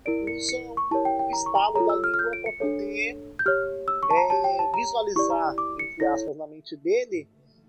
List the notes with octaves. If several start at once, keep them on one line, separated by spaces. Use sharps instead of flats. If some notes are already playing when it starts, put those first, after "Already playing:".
E4 A#4 D5 D7
C#7
C#7
C#6
E4 G4 A#4 C#5 A5
G5
G5
A#5
C#6
A#5
F4 A4 C#5 A#5
E6
F6
F6
G6
D7
C#7
D4 A4 C#5
G6
G4 C#5 F6
E6
C#6
A5
A#5
G4 C#5 A5
G5
A5
A#5
E4 G4 D5 C#6
A#5
D6
C#7
E4 A4 C#5 A#6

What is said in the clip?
usa o estalo da língua para poder é, visualizar, entre aspas, na mente dele